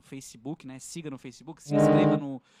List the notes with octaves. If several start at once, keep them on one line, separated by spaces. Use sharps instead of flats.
D3 D#3 G#3